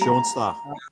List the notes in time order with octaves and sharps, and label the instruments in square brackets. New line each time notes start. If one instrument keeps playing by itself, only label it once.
[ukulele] A#5